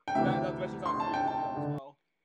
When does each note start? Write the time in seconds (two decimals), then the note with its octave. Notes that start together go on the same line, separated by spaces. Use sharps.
0.08 G5
0.15 D2 C3 E3 E5
0.86 C6
1.00 A5
1.14 G5
1.27 A5
1.57 D3